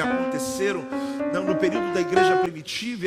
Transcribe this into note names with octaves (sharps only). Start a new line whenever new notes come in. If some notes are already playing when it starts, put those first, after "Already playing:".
B3
C4
C#4
D4
D#4
F4
F#4